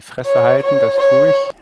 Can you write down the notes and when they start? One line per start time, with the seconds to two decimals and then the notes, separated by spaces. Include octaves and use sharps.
0.26 C#5
0.63 C#5
0.98 C#5